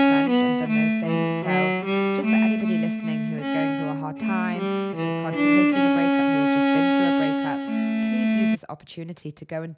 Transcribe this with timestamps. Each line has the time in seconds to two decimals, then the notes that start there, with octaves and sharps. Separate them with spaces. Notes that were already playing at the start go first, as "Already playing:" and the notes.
Already playing: C#4
0.30 B3
0.69 A3
1.07 E3
1.46 F#3
1.85 G3
2.24 A3
2.63 A3
3.02 A3
3.41 C#4
4.18 A3
4.57 G3
4.96 E3
5.36 D4
5.75 C#4
7.69 A3